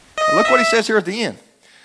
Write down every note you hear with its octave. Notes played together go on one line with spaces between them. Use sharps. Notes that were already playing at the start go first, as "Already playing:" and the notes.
D#5
E5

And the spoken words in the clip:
Now, look what he says here at the end.